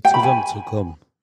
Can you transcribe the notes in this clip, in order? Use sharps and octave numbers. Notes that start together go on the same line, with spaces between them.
G5
B5
G#5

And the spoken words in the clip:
zusammenzukommen.